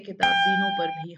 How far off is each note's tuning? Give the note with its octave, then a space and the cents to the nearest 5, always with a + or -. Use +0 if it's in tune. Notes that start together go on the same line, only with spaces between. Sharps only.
G5 +30